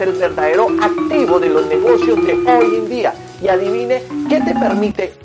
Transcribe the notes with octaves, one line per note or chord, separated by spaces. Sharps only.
F#4
G4
F#4
F#4
E4
F4
D#4
F4
F#4
F#4
G4
F#4
F4
E4
F4
F4
E4
F4
F#4
F#4
D4
C4
A#3
A#3
G#3